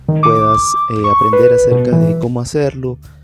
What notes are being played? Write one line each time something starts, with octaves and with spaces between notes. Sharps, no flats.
D#3
D6
C#6
B4
B2
E3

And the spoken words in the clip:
puedas eh, aprender acerca de cómo hacerlo,